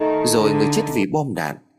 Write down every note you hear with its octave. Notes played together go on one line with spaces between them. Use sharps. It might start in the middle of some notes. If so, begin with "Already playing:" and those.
Already playing: D#3 A3 D#4 A4 D#5
D3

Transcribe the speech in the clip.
Rồi người chết vì bom đạn